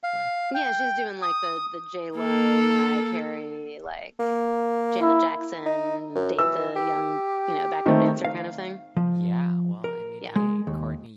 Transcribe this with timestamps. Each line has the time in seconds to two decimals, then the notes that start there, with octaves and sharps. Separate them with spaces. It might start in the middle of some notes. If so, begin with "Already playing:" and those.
0.03 F5
0.54 G5
1.22 D#6
2.17 A#3 A4
4.20 A#3
5.01 E4
5.66 D#4
6.15 F#2
6.39 E3 E6
6.76 G4
7.86 D#3 A3 C4
8.25 F5
8.97 F3
9.84 A#4
10.36 G#3
10.67 D#2